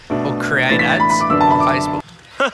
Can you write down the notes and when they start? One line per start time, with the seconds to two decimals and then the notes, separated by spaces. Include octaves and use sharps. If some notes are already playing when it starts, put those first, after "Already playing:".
0.10 B2 A3 D4
0.69 A2 E3 B3 D4 A6
0.79 B6
0.89 A6
1.00 B5
1.10 B5
1.21 D6
1.30 F#2 D3 B3 D4 E6
1.41 A5
1.51 B5
1.60 D6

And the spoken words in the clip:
or create ads on Facebook.